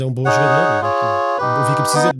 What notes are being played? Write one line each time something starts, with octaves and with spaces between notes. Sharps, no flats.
D#4 G#4 C#5 F#5
F4 G#4 C#5
D#4 G4 B4
B3 D#4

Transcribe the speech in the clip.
é um bom jogador e o Benfica precisa de